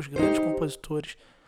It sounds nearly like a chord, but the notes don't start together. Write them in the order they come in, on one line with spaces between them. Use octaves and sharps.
C5 D#4 G4